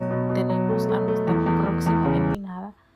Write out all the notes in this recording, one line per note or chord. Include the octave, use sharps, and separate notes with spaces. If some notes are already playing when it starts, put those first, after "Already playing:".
Already playing: B2 F#3
B2
B2
F#3
A3
A3
A3
E2
E2
E2
E2
C#3